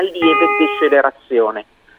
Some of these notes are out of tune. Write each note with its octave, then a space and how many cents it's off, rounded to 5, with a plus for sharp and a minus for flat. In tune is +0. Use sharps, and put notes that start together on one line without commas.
G#4 -15